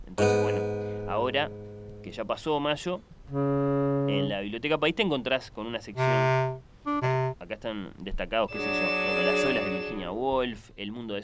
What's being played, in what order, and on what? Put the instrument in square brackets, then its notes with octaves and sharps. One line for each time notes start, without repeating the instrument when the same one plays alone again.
[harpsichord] G#2 B3
[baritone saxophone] C#3
[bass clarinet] C3
D4
C3
[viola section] F#3 D4 G#4 [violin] D5 E7